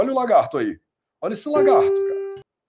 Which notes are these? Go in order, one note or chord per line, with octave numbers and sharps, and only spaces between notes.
G4